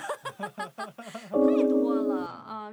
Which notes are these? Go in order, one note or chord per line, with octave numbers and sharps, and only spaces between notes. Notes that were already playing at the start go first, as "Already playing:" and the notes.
C4 C#4 D#4 G#4 C#5 D5